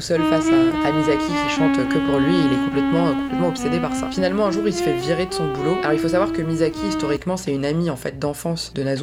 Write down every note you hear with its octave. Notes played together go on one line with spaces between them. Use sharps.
D#4
E4
D#4
D4
C#4
C#4
C#4
C4
B3
C4
C#4
E4
F4
F#4
G4
F#4
E4
D#4